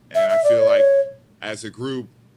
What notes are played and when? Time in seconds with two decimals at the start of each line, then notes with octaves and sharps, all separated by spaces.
0.15 E5
0.29 E5
0.44 D5
0.59 C#5
0.67 D5
0.77 C#5